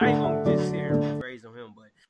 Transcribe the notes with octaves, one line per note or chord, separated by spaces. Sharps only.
D3 A3 F#5
E5
D3 F#3 A3 D5
D3 A3